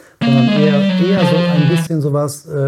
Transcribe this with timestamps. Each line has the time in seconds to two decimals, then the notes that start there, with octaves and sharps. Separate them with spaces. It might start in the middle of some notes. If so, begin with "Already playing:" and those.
0.23 A#3
0.48 G#3
0.56 G3
0.89 F#3
1.18 F#3
1.22 F3
1.55 E3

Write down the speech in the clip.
sondern eher, eher so ein bisschen sowas äh,